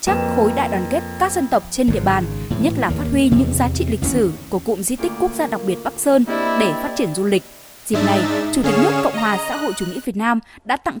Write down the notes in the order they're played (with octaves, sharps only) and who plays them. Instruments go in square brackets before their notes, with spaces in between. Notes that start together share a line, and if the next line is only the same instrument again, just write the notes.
[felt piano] F2 A#3 B4 E7
[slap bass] G#1 G#2 C#3
A2 E3
D#2 A#3
E2 C3
A1 D#2 D#3 C#4
[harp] D2 F4 D6 [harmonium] A#3
[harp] A#3 G4 D#5 [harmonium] C4 D4 D5 [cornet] E4
[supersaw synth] G#2 G#3 D4 D#4 E5 A6
D3 C#4 G#4 C#5 F5 E7
D#5 A#5
F#6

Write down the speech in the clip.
chắc khối đại đoàn kết các dân tộc trên địa bàn, nhất là phát huy những giá trị lịch sử của cụm di tích quốc gia đặc biệt Bắc Sơn để phát triển du lịch. Dịp này, Chủ tịch nước Cộng hòa xã hội chủ nghĩa Việt Nam đã tặng